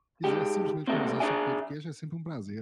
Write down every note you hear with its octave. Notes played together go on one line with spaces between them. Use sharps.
G#2 G#3 G4
C3 E3 G3 A3 A#3 C4
D4 G#4 D5 E5 G#5